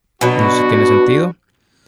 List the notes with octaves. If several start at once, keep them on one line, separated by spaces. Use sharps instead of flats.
B2 F#3 D4 F#4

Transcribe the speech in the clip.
No sé si tiene sentido.